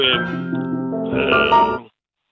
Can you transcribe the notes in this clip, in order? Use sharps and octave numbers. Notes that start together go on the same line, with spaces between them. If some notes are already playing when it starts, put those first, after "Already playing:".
F6
F3 E6 G6
C3
C3
C3
A3
C2
A3 D6 F6
A3 A#5 D6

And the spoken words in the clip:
Øh, øh,